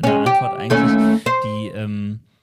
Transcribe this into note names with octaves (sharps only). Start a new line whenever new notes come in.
G#3 C#4
G4
D#2 A3 C#4
C5